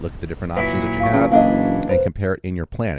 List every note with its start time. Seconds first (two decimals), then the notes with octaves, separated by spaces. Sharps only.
0.56 A#2 F#3 E4 B4 E5 G#5
1.00 F5 C#6
1.13 C#3 E3 G#5 A5
1.32 F#1 E3 D4 D#5 F5 F#5
1.89 B4 C5 A#5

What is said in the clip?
Look at the different options that you have and compare it in your plan.